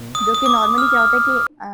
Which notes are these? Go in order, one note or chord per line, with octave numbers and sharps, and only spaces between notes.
D#6
D#6
D6
F6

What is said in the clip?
جو کہ نارملی کیا ہوتا ہے کہ